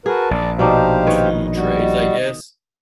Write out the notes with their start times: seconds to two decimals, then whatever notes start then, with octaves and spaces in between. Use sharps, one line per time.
0.06 F#4 G#4 A#4 B4 A5
0.31 A#1 D5
0.59 B2 D4 D#4 G4 C5 D#5 F5
1.07 D#3 B4 C#5
1.55 G3 F#4